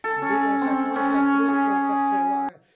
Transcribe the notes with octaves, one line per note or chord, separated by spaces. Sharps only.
A4
C#4
C4
C#4
G#4